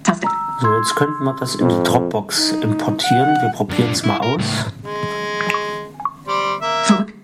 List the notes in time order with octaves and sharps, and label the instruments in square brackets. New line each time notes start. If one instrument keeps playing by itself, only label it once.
[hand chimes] A#5 E6
C6 E6 G#6
[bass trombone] F2
[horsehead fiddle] D#4
F#5
[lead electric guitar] F#2 D4
E4
A#4
C#2 A2
[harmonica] G#3
G3 C5 D5
A#3 E5